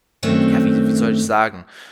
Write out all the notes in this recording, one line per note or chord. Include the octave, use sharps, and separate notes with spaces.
F#2 D#3 A3 C4 D4 F#4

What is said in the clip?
ja, wie, wie soll ich sagen,